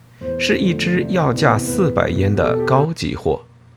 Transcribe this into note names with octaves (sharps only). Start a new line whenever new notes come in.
E2 C5
D3 F3 A3
C2
C3 E3 B3
E2 B4
B2 B3
G4
B2 A4
G4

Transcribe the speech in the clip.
是一支要价四百烟的高级货，